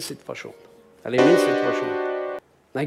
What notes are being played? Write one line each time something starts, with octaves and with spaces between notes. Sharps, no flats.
D4 F#4 G4 B4 C5 D#5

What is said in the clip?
situasjon. Eller i min situasjon. Nei,